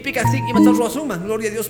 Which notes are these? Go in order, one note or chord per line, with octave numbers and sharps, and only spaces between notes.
A#2 A#5
G#3 D#4 B5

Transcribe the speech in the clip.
pikaktik y matar ruasuman. Gloria a Dios